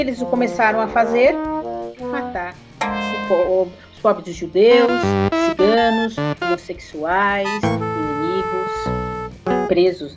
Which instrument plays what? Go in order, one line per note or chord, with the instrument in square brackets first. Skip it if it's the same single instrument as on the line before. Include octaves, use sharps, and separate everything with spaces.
[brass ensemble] F3
D2
D#2
D#4
A#2
B3
[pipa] D3 A#3 [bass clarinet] G#3 [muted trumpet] C5
[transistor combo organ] C4
F4
G2
E4
D4
A5
D3
F4
[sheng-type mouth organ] A5 B5 D#6
[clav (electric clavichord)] A2 E3 G5 [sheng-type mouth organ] A#3 C#6
[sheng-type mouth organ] A4
[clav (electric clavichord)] B1
[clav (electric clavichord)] F#3 B3 [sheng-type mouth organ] G#4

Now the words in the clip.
eles começaram a fazer? Matar o, os pobres judeus, ciganos, homossexuais, inimigos, presos,